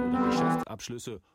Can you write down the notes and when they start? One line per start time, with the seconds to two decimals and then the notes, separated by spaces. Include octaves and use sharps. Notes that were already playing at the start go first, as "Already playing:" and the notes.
Already playing: B3
0.13 D3 G3 C4
0.33 E3